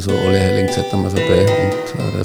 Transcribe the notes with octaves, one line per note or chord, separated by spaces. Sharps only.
B3
G4
E3
D#3
E2
C5